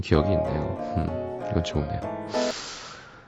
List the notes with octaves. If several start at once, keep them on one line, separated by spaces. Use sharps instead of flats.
G#2 F3 G#3 C#4
F#2 C#3 E3 A3 C4
D#2 D3 F3 A#3
B2 G#3 C#4 F#4 A4
D3 F3 G#3
D#2 C#3 F3
G#2 E3 A3
G#3 B3 E4 A4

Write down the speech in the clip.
기억이 있네요. 음, 이건 좋으네요.